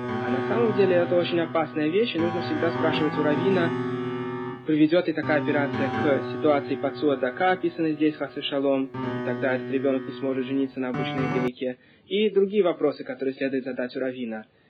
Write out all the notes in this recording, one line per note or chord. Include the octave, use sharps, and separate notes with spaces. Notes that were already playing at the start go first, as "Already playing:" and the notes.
Already playing: B2
A2
B2
C3
B2
A2
B2
B2
C3
E3
C3
B2
B2
C3
B2
A2
A2
B2
C3
B2
D3
D3
E3
F#3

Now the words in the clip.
А на самом деле это очень опасная вещь, и нужно всегда спрашивать у Равина, приведет ли такая операция к ситуации пацуа дака, описанной здесь хасы шалом, и тогда этот ребенок не сможет жениться на обычной еврейке, и другие вопросы, которые следует задать у Равина.